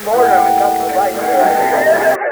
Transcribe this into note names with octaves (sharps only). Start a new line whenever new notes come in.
A2 G3 A#3 F#5
G5
F#5
F#5
G5
A5
C3 G3 A#3 A5
A5
G5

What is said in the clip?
more than a couple of bites.